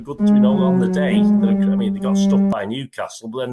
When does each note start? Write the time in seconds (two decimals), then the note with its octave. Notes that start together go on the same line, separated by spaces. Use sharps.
0.19 G#3
0.49 F#3
1.10 G#3
1.40 G3
1.99 G3